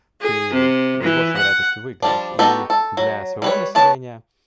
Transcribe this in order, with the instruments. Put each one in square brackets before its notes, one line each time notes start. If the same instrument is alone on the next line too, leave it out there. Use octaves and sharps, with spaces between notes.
[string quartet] G#4
C3
E3
F#5
[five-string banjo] F3 G3 D4
B3 D#4 F#4 G4 A4
A4
F#3
G3 B4 C#5
B3 C#5 A5